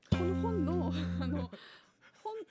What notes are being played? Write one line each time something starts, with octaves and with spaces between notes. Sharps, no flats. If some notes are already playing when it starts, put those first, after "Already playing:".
F2 C4